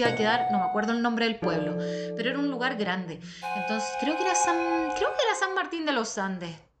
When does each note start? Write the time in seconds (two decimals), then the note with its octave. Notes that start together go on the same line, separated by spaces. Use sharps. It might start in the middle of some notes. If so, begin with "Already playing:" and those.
0.05 F#5
1.42 F3 D#4 A4 D5
3.42 C5 F#5 G#5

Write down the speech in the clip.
iba a quedar, no me acuerdo el nombre del pueblo, pero era un lugar grande. Entonces, creo que era San, creo que era San Martín de los Andes.